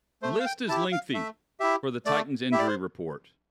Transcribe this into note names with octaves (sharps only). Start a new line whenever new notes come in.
A3 C5
F5
G5
E4 G4 A5
F5
A3 E5
E4 G4 E5
A3 D5
E4 G4 E5
D5
C5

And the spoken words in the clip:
list is lengthy for the Titans injury report.